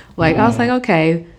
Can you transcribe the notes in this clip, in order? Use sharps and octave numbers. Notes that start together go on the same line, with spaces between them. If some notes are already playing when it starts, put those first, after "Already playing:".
C3
C4
A2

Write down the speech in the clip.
like I was like, okay,